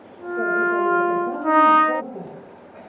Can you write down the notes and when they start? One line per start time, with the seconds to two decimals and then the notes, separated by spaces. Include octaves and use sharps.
0.20 F4
1.45 D#4